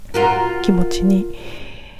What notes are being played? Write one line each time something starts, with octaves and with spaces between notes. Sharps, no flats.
F4 F#4 A#4